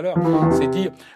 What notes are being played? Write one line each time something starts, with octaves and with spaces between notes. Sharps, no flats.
F3
E3
D#3
E2
C3